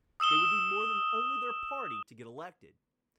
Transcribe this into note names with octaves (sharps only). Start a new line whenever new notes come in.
D#6 E6 E7 G7